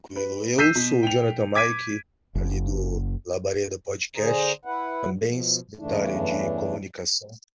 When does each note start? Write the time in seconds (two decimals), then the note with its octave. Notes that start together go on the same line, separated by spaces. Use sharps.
0.16 B4
0.58 E6 G6 B6 C7 D#7 E7
0.75 B2
1.03 G5 F7
1.55 D6 G#6 B6 D7 D#7
2.35 F#1
4.15 D3 G#4 C5 A#5
4.65 E4 B4 F#5
5.27 B2 F3
5.79 E2 G2 C#3 E3 A3 D4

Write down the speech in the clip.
Eu sou o Jonathan Mike, ali do Labareda Podcast, também secretário de comunicação